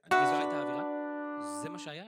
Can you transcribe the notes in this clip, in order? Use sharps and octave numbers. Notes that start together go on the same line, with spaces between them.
D4 F#4 B4 E5 F#5